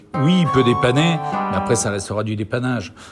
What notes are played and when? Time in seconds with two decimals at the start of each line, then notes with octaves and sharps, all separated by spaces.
0.14 C4 D#4
0.45 D3 C#6
0.96 D5 E5 G5
1.32 G3 G#3 B3 D4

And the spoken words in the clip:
Oui, il peut dépanner, mais après ça restera du dépannage.